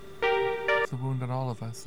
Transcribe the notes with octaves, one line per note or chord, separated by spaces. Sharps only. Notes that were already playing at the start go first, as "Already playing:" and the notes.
G4 A#4
A#4 D5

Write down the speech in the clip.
A wound on all of us.